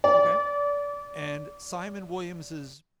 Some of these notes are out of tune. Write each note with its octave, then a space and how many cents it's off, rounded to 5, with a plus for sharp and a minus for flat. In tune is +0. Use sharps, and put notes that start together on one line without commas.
D5 -25